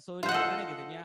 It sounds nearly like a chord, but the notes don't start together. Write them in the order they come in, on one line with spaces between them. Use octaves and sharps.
F4 C5 F#5 D#5 A4